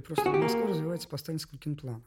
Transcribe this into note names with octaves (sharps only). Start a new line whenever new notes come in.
G#4
F#4
G4
A#3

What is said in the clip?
Просто Москва развивается по сталинскому киноплану.